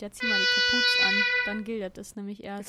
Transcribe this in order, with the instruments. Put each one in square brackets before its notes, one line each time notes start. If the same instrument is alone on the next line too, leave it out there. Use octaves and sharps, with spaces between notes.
[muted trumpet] B4